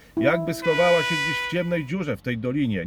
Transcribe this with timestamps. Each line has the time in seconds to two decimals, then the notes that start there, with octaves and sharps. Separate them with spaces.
0.17 E4
0.63 B4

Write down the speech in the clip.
jakby schowała się gdzieś w ciemnej dziurze w tej dolinie.